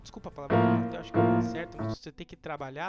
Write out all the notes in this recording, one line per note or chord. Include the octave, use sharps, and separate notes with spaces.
A2 F3 A#3 F4 A#4
A2 F3 A#3 F4 A#4
A2